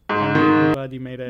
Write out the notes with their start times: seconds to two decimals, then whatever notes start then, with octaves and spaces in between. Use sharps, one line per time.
0.09 G#2
0.35 D#3